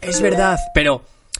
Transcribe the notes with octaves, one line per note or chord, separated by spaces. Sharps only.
C5
D#4
B4
F4
F5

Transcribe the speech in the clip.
Es verdad, pero